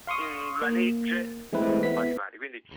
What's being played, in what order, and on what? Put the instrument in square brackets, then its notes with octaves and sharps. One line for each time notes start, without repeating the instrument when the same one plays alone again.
[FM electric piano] F5 C6 C#6 D#6
A#3
E3 G#3 A3 C4 E4 B4
B3 E4 B6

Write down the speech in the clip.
mh, la legge mh, pari pari, quindi Mm.